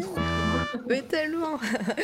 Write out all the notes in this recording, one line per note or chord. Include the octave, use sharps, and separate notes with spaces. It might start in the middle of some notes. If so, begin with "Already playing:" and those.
E2 D5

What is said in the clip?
trop Mais tellement